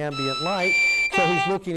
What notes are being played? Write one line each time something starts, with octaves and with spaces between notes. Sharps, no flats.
E6
D7
G4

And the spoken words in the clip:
ambient light. So he's looking